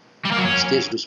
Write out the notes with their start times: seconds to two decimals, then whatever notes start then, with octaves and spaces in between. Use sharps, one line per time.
0.25 G3
0.31 A#3
0.38 F#3
0.44 C#4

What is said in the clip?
estejam nos